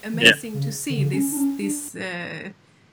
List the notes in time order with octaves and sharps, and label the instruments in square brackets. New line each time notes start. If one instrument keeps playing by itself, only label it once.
[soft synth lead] E3
D3
C#3
D3
C#3
D3
C#4
D4
C#4
D4